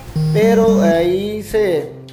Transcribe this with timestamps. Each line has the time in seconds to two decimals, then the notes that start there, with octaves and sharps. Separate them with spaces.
0.16 D#3
0.42 G3
0.67 G3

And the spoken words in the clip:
Pero ahí se,